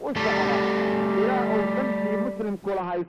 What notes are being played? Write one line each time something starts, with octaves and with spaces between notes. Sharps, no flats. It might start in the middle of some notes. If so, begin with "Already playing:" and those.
G3 A3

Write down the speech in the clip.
u socda ilaa uu dantii muslimku lahay